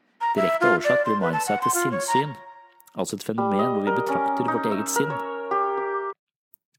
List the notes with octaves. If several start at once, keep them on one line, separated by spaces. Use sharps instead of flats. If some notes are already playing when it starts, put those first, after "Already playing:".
A#5
E5
F4
D5
C6
B4
A5
F#5
C6
F4
C#5
A#5
G3
D#5
A#4
C#4
D#4
E5
A#4
C#5
G4
D6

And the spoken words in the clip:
Direkte oversatt blir mindsight til sinnssyn, altså et fenomen hvor vi betrakter vårt eget sinn.